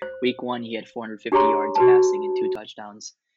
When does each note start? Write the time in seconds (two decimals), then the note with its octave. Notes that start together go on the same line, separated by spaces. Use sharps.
0.02 C5
1.32 D4 G4 G#4 C#5 A#5 C6
1.76 F#4 B4 A5